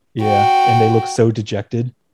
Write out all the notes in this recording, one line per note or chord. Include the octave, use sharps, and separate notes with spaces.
F#4 G5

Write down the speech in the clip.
Yeah and they look so dejected.